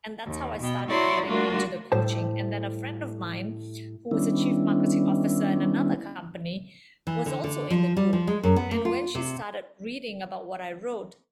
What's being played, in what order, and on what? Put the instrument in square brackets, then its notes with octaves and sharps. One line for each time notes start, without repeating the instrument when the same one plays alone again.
[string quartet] D#2
B2 B3 G5
E4 F#4 C#5 D5 A#5 C6
G3 A3 A#3 D4 F4 F#4
[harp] A2 G3 A3 [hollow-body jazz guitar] C5 A5
[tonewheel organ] D#3 G3 B3 C#4 D4 E4
[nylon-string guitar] E3
D3
D3
F3
G3
F3
G#3
F#2
B3
A#3
F4
C3